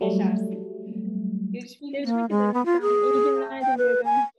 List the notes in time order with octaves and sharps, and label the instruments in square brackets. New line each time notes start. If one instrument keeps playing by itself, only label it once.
[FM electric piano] F#3 G3 A3
[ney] A#3
G#3
B3
F4
G#4
G5
B4
G#5